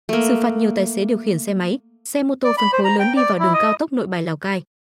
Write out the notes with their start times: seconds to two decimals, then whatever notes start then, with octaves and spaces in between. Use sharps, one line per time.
0.09 A3 A#3
2.44 D5
2.58 B5
2.73 C5
2.84 A#5
2.99 G5
3.16 D5
3.39 E4
3.54 D#5